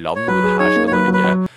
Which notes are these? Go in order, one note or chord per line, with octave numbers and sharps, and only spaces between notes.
C#5
F#3 B4
G#4
D#4 C#5
A#3
C#5
F#3 B4
F#3
B4
F#3